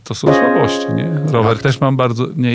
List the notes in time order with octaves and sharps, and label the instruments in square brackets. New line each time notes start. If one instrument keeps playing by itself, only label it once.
[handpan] C#4 F4 G#4 C5 C#5 D#5